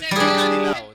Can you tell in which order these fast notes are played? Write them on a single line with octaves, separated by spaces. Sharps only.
G3 G#4 D4